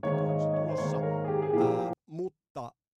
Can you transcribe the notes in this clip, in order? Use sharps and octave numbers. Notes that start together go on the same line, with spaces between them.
G#2 D#3 A#3 C#5
D#5
C#5
C5
G#2 D#3 A#3 C#5
A#4
G#4
G4
G#4
A#2 F3 A#3 G4